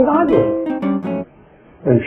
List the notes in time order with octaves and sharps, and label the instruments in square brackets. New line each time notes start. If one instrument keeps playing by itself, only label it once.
[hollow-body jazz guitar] G#3 D4
E4 B4 C5
C4 D#4
G3 C#4 D4 D5
F2 G#2 F#3 G#3 A3 C#4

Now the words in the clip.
ungodly. I'm